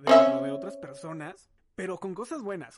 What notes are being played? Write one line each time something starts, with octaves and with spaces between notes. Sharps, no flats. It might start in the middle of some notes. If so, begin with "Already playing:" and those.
C4 C#4 E5